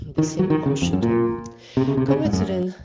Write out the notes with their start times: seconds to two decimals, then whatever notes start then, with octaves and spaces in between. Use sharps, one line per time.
0.18 D#3
0.39 F#3
0.50 D#3
0.66 C#3
0.82 F2
0.93 F#2
1.03 A#2
1.77 C3
1.87 C#3
1.97 C3
2.08 C#3
2.25 G#2
2.33 F#2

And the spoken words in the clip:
ein bisschen ausschütteln. Kommen wir zu den